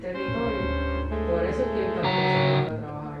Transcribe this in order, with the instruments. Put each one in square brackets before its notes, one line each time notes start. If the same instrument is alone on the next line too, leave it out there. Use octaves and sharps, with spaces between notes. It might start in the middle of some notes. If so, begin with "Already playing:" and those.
[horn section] G2 C#4 C5
G#3 A3
[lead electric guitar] C#3 A#5 [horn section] F#3